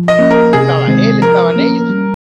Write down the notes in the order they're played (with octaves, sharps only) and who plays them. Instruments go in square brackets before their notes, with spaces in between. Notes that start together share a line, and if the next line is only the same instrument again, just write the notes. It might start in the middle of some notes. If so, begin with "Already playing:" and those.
Already playing: [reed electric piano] F3
[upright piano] D#5
[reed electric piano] A#3 C#4
[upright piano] A#4
[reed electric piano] C3 [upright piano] G#4
[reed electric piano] D#3 G#3 C4
[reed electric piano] F3 [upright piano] A#4
[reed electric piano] A#3 C#4
G3